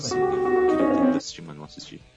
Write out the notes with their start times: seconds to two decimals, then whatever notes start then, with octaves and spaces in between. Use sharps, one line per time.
0.11 F#4
0.22 G4
0.33 F#4
0.45 F#4
0.56 F#4
0.68 D#4
0.80 C#4
0.91 C#4
1.02 C4